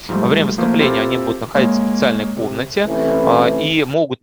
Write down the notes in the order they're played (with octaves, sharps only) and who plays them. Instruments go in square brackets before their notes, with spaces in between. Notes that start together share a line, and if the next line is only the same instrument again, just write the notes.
[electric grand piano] G#2 F3 G3 A3
F3 A3 A#3
C4 E4 F4 G4 A4 A#4
G#3 A#3 C#5
C3
[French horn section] C3 E3 A3 C#4 E4